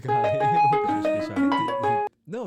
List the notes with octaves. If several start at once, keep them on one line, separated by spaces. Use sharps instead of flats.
G#4
D#5
G#4
G#5
G#4
D#4
D#5
E4
C#4
B5
C#5
G#4